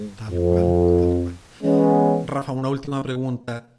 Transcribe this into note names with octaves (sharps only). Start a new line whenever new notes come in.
F2
E3 G#3 B3 C#4